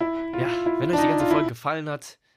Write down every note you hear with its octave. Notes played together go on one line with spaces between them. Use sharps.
E4
F4
E4
D4
D#4
F4
E4